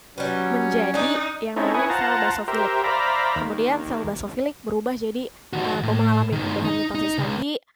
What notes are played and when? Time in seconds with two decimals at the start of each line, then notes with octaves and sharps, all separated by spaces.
0.18 F#3 G3 C#4 B4
0.94 D4 D#4 D5
1.56 C4 C#4 D#4 E4 A4
1.74 E4 B4 G#5 C#6 D#6
1.90 F4 C5 F#5 A5 A#5
2.48 G4 A#4 C5 E5
2.84 C5 D5 E5 F5 A#5 B5
3.35 D#2
5.53 D#3 F#4
5.83 A2
6.32 G2 D#3
6.64 D#4
6.95 D#4
7.18 C#2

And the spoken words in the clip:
menjadi yang namanya sel basofilik. Kemudian sel basofilik berubah jadi uh, mengalami pembelahan mitosis lagi,